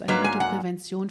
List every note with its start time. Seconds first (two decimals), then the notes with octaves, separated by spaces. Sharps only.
0.08 G#2 F#3 A#3 D4 B4
0.24 G#5
0.40 F#5